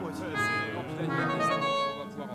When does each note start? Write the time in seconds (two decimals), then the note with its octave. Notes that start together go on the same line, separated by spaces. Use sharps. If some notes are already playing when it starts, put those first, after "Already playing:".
Already playing: F#2
0.13 G#2
0.34 A2 G#4
0.77 B2
0.87 D#3
0.97 E3
1.08 C#3 C#4
1.18 B3 D#4
1.29 C#5
1.33 A3
1.39 D#5
1.47 A3 C#5
1.61 C#5
2.04 G#3
2.18 G#3